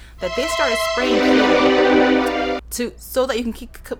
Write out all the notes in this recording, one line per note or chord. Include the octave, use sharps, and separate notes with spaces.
E5 C6
C4 D#4 G4 B4 D5 F#5
F5